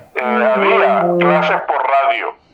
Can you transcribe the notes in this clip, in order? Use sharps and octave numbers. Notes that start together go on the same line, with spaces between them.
A3
G3
F3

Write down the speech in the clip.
Eh, había clases por radio.